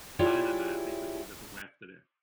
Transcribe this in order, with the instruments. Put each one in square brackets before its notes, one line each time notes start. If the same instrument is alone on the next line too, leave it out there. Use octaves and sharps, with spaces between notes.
[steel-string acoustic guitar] E4 F4 G4 G#4 C#5 D5